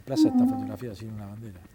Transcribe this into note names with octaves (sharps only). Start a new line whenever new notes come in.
D#4
C4
B3
C4